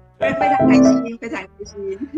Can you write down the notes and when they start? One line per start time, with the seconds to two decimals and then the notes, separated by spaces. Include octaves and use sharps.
0.22 E5
0.41 G5
0.60 C3 E3 A3 C4 E5
0.73 D5
0.85 E5